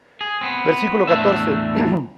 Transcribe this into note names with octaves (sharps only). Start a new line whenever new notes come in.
G#4
B3 C4
E2 A2 F3 A3 D4 E5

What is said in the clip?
Versículo 14.